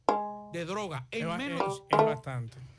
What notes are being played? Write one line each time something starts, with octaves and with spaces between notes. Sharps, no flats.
G#3
G3
G#3
A3